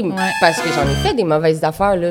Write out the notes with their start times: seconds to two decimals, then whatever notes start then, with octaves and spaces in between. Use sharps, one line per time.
0.17 G#5 A5
0.58 B3 F4
0.83 C#2 G6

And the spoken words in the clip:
Ouais. parce que j'en ai fait des mauvaises affaires, là.